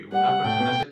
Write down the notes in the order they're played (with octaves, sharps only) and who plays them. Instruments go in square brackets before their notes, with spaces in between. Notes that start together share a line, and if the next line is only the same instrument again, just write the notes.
[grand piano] G3 [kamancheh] F#5
[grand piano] G3
[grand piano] A2 A3 [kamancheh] G5
[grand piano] B2 B3